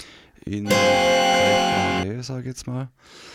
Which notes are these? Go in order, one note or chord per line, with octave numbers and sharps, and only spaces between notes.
F#3 C4 G#4 C5 F5 G5 F#6